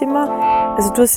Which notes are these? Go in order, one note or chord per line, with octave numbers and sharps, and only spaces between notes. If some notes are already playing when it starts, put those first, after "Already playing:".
Already playing: D4
A3 C4
F3 A3
F3 A3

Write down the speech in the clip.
immer, also du hast